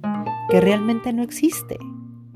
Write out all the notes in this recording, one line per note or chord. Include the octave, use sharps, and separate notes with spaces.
G#3
A5
A#4
G4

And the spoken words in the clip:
que realmente no existe.